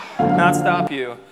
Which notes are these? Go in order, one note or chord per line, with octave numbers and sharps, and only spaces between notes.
F#2 D3 F3 F5